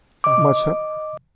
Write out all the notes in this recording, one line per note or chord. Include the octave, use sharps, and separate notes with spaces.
D#5 D6